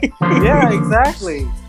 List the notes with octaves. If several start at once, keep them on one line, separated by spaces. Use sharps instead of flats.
D#2 D3 F3 A#3 C#4 C5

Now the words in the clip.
yeah, exactly.